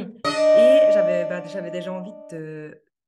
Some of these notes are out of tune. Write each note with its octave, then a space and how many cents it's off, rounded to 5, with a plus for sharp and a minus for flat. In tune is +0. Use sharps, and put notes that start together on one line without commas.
D4 +0 D#5 +0